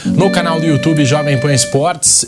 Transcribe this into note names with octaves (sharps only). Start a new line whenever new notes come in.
F#3 A#3 C#4
D5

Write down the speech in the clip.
no canal do YouTube Jovem Pan Esportes.